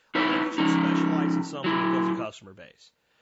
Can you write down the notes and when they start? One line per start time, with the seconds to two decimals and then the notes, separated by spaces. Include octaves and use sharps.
0.15 D#4 E4 B4 C#5
0.58 F3 C#4 D#4
1.64 F#3 E4